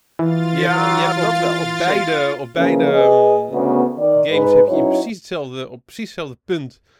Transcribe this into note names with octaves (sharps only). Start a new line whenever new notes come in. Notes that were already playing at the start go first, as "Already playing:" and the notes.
E3 F4 F5 A6
C#3 E3 F3 A#3 C#4
G#4 B4 D#5
D2 C#3 B3
D#3 D5
G#2 B4
F#3 C#4 D#4 E4 C#5